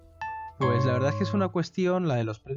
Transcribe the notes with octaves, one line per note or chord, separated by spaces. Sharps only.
A5
G#2 C#5 C6 C#6